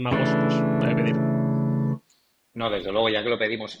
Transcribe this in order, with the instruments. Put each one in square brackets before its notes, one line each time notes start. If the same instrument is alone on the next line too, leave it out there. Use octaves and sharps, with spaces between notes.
[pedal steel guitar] C#3 E3 A3 D4